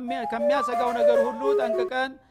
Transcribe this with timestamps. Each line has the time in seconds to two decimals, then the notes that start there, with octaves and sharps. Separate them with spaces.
0.08 F5
0.23 G#5
0.39 D5
0.55 D6
0.72 F5
0.86 F5
0.99 D5
1.13 C#5
1.25 A5
1.42 G#4
1.60 E5
1.73 F#4